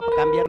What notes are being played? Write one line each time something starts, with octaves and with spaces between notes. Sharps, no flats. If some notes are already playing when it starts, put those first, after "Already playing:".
Already playing: A#4
B4